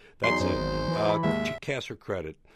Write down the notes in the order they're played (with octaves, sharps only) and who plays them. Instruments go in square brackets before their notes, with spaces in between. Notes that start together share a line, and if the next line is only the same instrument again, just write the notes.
[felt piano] E2 F#3 D#4 [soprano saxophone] C6
[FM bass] F#2 [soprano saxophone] C5
[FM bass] G#1
E3
[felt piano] B5
[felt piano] D#2 G#2 G#3 [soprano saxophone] E5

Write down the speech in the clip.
That's it. Uh, cash or credit,